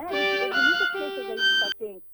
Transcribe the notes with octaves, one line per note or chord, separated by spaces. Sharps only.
G4 D5
F5 F#6
G4
G6